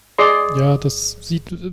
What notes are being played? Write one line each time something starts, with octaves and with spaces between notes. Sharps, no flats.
G#4 D5 D#5 C6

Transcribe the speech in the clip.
Ja, das sieht,